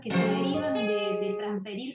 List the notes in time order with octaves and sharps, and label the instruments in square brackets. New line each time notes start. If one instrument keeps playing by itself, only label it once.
[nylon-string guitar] C#3 F#3 C#4 [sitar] E3 C5
[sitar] C4
[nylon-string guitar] D#5
[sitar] G#4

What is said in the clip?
que se derivan de, de transferir